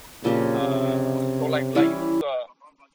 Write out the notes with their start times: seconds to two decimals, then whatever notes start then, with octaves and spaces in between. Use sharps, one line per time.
0.24 A#2 C#3 F3 C4 G4
0.62 C3
1.75 E3 G3 C#4 E4